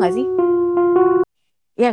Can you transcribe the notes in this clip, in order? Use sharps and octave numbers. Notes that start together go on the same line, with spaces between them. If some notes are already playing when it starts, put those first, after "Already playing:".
Already playing: F#4
F4
F4
F#4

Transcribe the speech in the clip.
gak sih? Iya